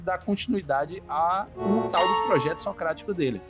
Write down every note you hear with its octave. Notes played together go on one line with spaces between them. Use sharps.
A#2 A3 F#4
A4 A#5 C#6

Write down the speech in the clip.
dar continuidade ao tal do projeto socrático dele.